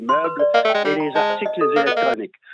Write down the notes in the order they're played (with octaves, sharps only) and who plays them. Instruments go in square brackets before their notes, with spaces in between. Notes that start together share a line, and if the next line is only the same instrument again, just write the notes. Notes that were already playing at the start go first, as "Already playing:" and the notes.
[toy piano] C6
B4
D5
[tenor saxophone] A#3 [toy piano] D#5
[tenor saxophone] A3
[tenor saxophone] G#3 [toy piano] G5
[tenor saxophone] G3 [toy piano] G5
[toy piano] A#5
[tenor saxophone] G#3 [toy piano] A5
[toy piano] C5
D#5
A4
[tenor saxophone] A#3 [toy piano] C5
[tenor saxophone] B3
[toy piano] D#5
[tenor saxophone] A#3